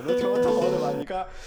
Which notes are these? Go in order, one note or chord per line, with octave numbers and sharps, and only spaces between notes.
B3
B3
B3
A3
F#3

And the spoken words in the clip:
侬跳了太好对伐？人家